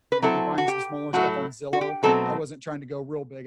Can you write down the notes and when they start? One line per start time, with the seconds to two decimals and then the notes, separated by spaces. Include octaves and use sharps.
0.12 B4
0.22 F#3 C4 E4 A4
0.58 F#4
0.68 G4
1.13 A2 F#3 A3 E4 F#4
1.73 F#4
1.81 G4
2.03 B2 F#3 A3 C4 A4